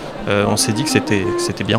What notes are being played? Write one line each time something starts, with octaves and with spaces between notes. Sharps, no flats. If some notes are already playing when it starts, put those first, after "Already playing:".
G#3
A#3
C4
D#4
C4
D#4
F4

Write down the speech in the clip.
Euh, on s'est dit que c'était que c'était bien.